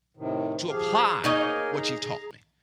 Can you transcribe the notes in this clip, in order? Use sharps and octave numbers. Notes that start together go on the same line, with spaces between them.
A2 C3 D#3
F3 G4 G#4 F5
A#3 D#4 G#4 A#4 C#5 D#5 G#5
A#5